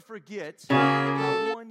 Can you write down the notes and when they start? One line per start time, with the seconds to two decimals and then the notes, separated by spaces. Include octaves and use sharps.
0.70 C#3 A#3 C#4 F#4 G#4 F5
1.16 A4